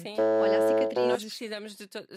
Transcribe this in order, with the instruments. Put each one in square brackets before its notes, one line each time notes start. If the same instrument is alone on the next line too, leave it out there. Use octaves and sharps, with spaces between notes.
[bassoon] A2
B2